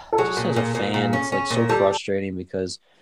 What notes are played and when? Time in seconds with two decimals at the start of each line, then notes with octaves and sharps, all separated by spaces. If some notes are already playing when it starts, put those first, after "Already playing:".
0.13 A4
0.18 F#3 G#4
0.37 A#2
0.56 A#2
0.75 A#2
0.94 A#2
1.13 C#4
1.32 C#4
1.50 A#2
1.69 G3 A4